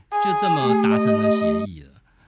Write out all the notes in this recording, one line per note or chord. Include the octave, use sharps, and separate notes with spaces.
G#4
A3 G4
D#5